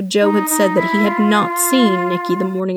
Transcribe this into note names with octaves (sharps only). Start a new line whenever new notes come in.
D#4
D#4
E4
F4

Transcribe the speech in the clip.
Joe had said that he had not seen Nikki the morning